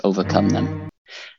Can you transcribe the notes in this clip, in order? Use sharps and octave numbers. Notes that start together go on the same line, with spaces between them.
G2 D#3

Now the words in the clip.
overcome them?